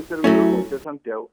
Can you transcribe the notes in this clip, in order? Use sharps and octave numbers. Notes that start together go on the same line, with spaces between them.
F#3 A3 C#4 E4